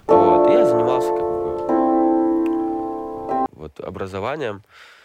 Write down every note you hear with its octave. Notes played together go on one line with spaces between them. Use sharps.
F3 A3 D4 A4
C4 E4 A4
C4 G4 C5 E5